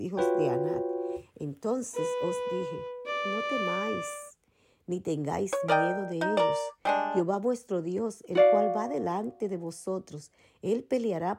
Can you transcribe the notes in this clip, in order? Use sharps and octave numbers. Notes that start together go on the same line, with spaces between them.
F4 F#4 B4 C#5 G5
B4
D5
C#5
A#4 D5 D#5 G5
D#4
A#4 D5
G3 G#3 D4
F#4 D5 F5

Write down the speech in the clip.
hijos de Anat. Entonces os dije, no temáis, ni tengáis miedo de ellos. Jehová vuestro Dios, el cual va delante de vosotros, Él peleará